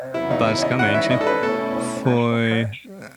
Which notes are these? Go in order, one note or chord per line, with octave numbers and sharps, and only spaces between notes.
E2 C#3 F#3 B3 E4
D#4
E4
D#5
D#3 G#3 C#4 E4 F#5
E5
D#5
A4
B4
B2 A3 C#4 E4 A4